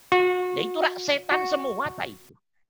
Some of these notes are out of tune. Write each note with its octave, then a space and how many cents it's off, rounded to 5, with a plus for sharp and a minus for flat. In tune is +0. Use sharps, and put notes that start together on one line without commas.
F#4 -35
F#4 -10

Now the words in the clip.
Ya itu rak setan semua tak itu.